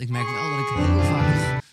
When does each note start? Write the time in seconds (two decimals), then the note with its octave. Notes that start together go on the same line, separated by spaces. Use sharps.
0.13 G#4 C#6
0.75 F2 B3 C4 D4
0.98 F#2 B2 D#3 C4 F4 G#4
1.17 D#2 A2 C#3 G3 A4 B4
1.36 C3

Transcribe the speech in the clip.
Ik merk wel dat ik heel vaak nog